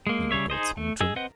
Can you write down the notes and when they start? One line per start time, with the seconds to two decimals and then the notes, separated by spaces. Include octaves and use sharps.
0.07 G#3 A#3
0.31 C#3 G3 C#5 E5
0.50 D#4 G#4 C5 D#5
0.77 A3
1.01 G#4 D#5 E6
1.16 C4 B4 C5 D#5 F#5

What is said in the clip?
你能够从中